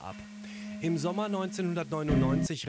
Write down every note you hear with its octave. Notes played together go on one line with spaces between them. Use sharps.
G#3
C3 D#3 E3 G3 D#5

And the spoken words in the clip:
ab. Im Sommer 1999